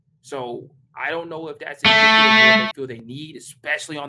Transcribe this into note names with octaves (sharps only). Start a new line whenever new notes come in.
A3